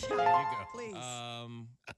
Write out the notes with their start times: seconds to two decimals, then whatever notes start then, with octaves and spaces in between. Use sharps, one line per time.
0.03 C5
0.11 G#4
0.19 F5
0.26 A5
0.34 C6